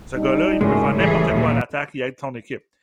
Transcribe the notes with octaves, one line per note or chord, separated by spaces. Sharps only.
G3 D4 D#4
C#2 F#2 A2 G#3 C#4
A2 E3 G3 G#4
D#2 A#2